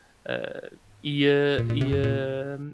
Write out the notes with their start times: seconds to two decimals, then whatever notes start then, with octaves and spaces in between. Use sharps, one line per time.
1.58 A#2
1.70 A#2
1.81 C3
1.92 F#2
2.04 A#2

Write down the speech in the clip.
Uh, e, uh, e,